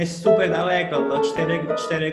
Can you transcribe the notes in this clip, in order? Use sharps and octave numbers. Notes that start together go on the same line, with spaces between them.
A4 E5
F#4 D#5
C#4 G#4 A#4
A4 A5
D4 D5
A#4 B4 D#5